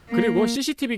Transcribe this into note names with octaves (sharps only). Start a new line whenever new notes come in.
A#3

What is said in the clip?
그리고 CCTV